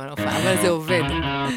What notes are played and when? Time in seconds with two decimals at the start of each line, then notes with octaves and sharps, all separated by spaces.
0.18 G#2
0.31 G#2
0.42 B2
0.54 G#2
0.89 B2
1.01 C#3
1.11 E3
1.23 C#3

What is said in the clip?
ההופעה, אבל זה עובד.